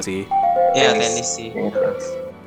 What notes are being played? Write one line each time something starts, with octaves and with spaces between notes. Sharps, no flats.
G5
F5
C5
B4
A4
C5
B4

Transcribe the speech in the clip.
sih? Iya, Tenis. tenis sih. Kayaknya, Nah.